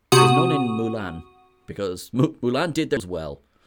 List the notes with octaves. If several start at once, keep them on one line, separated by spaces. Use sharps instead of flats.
C3 F#4 D#6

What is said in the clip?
there's none in Mulan because Mu- Mulan did theirs well.